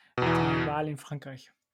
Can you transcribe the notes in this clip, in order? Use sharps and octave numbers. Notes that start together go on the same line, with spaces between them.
E2 B2 E3